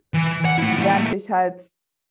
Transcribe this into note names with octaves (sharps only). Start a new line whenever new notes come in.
E3
F#5
A3 E4
A3 A#3